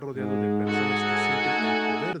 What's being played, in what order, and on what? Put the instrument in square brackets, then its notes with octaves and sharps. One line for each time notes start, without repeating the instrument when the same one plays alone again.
[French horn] G#2 [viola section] G#3
[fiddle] D#4 F#4 [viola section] A4 F#5 G#5
[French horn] A3